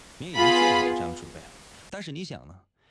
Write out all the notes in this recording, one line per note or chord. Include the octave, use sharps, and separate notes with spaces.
B3 F4 G#4 B5